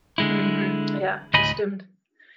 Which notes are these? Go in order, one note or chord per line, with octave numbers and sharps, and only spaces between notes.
D3 G#3 E4
D2 A2 D#5 G#5 B5